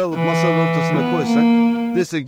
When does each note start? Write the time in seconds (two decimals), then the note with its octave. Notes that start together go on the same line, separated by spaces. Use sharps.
0.14 E3
0.98 B3
1.27 A#3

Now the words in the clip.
alıp masanın ortasına koysak desek